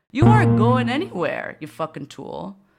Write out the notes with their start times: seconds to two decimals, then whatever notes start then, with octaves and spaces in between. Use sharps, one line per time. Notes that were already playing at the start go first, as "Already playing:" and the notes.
0.22 A#2 A#3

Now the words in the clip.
You aren't going anywhere, you fucking tool.